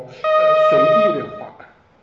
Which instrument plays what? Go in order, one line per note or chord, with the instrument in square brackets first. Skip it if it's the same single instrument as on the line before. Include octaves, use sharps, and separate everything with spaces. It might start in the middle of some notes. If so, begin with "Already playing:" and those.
[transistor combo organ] D#5